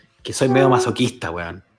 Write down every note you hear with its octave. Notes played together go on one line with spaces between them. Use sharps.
G4
F#4